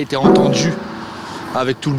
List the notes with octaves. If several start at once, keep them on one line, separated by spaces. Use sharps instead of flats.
E3 F#3 G3 A3 B3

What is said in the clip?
été entendue avec tout le